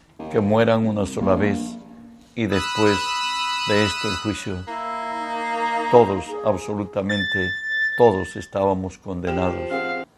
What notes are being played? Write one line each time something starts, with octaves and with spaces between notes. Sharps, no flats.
D#2
C2
G2 A#3
A#1
B5 D#6 E6 F#6
A#3 E4
D#4
G#4
A6
F3 G4 C5 G5 F6 E7
C4 G#4 F5 F#5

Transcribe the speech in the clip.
que mueran una sola vez y después de esto el juicio todos, absolutamente todos estábamos condenados.